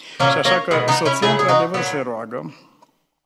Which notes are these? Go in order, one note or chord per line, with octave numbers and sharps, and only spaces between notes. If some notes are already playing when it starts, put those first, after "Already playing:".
A#2 F#3 A#3 C#4
A#3 C#4
B2 G#3 B3
B3 D#4
C#4 E4
C#3 F#3 E4 G#4
G#4
D#4 F#4
A#2 F#3 B3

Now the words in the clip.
Și așa că soția, într-adevăr, se roagă,